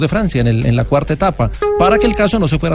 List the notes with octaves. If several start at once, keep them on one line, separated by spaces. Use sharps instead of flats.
G#4